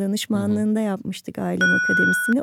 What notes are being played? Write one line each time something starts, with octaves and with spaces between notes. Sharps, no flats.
F#6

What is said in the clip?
danışmanlığında yapmıştık Ailem Akademisi'ni.